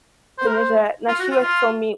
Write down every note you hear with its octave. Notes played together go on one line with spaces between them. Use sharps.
C5
A#4
C5
F4
F#4
F4
F4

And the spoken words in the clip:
że na siłę chcą mi